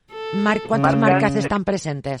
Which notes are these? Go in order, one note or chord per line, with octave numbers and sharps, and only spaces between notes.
A4
C#3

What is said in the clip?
¿Cuántas marcas, están presentes?